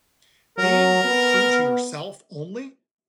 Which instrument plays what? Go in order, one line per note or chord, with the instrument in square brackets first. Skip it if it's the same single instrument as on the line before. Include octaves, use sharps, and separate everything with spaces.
[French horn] F#3 [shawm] A#4
[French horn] B3